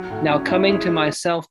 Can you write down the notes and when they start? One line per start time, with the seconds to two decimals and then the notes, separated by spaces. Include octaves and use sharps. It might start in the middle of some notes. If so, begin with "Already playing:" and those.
Already playing: F#3
0.10 A2
0.30 C#4
0.49 E4
0.69 G#3
0.87 G#3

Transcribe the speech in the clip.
now coming to myself